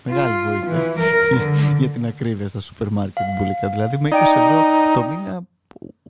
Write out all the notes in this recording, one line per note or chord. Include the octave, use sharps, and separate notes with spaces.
F4
E3
A#4
D3
F5
D#4 D5 G5 D7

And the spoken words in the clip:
Μεγάλη βοήθεια για, για την ακρίβεια στα σούπερ μάρκετ μπουλικά. Δηλαδή με 20 ευρώ το μήνα